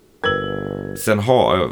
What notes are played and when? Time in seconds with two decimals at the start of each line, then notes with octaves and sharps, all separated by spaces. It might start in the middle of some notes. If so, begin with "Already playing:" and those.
0.24 G1 A#4 B4 E6 G#6 F#7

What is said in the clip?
sen har jag...